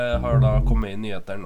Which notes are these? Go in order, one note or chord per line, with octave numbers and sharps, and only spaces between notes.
B1
C3
F#1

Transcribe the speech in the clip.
har da kommet i nyhetene.